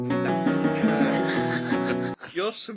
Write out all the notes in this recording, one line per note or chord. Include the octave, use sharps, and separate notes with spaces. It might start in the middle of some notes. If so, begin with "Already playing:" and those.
Already playing: B2
F#3 C#4
E3 F#3
D#3 C#4
D#3 C#4
A3
E3
C#4
E3
F#3
B2 E3
B2
F#3 C#4
B2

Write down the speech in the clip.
mitä. Öö, jos